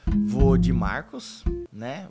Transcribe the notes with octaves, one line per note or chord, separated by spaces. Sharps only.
G#3 E4
G#1 F3
A3
F4